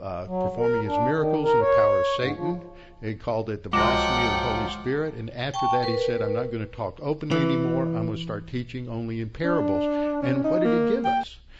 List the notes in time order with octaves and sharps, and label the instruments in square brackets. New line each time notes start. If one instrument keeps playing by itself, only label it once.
[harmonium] F#3
A#4
D4
D#3
A#4
C#5
G#2
F3
[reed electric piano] C2 D6 [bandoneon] F3 F#3 F4 [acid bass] G#3 [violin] F#5 G5
[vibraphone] G5 A5 C#6
A#4 B4
[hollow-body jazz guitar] E3
[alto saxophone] D4
C#4
D#4
A#3
G5